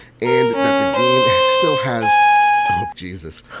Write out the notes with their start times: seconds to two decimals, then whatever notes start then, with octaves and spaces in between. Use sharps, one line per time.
0.26 A#4
0.55 C#4
0.96 C5
2.03 G#5